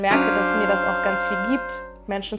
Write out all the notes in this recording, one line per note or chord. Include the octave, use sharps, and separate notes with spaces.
F#3 C#4 D4 C5 F5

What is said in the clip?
merke, dass mir das auch ganz viel gibt, Menschen